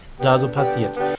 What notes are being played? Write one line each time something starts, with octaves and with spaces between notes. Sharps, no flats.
D3 B3 D4 G4
D3 B3 D4 G4
D3 B3 D4 G4